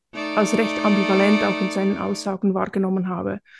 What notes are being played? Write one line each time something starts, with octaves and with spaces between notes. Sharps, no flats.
A3 D#4 D5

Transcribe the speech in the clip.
als recht ambivalent auch in seinen Aussagen wahrgenommen habe.